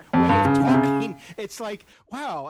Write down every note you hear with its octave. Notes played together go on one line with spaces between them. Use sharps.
F2
G2
C#3
C#3
C3
C#3